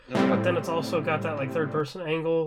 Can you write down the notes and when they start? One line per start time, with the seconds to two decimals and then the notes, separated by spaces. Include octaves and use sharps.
0.15 A2 G3 C4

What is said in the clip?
Okay. But then it's also got that like third person angle.